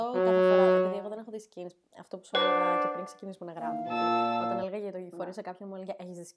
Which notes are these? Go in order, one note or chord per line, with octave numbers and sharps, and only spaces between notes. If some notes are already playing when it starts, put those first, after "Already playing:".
F#3
D4 B4 C5 F#5 C7
D#3 E3 A#3 F5
A#2 A5 E6